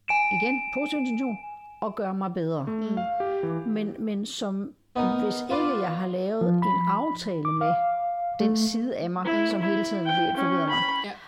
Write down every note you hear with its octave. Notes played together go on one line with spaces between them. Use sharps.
G#5 D7 E7
A3
F5
G4
E3
B3 D#4 A#4
F4 B4 D5 F5
F3
B5
D6
F5
A3
E4
E4
G5
C#4
B5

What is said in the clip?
igen, positiv intention, at gøre mig bedre. Mm. Men, men som, hvis ikke jeg har lavet en aftale med den side af mig, mm. som hele tiden vil forbedre mig, Ja.